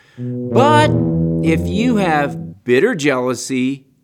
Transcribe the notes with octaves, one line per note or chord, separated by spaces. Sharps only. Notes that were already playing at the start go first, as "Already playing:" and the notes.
B2
A#2
E2
E2
F2
E2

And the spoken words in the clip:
But if you have bitter jealousy